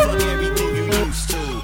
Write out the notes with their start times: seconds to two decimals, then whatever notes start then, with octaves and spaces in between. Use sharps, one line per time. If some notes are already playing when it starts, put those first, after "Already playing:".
Already playing: C#4
0.12 G4
0.51 G#4
0.89 G#3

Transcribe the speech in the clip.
Fuck everything you used to.